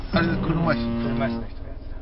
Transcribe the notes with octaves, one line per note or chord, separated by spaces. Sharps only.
F#2 C3 F#3 G3
C#2 D3 E3
A#2